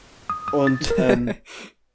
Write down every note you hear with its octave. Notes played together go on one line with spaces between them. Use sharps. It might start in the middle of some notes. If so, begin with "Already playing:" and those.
D#6
D#6
A6
A#4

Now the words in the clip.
Und ähm,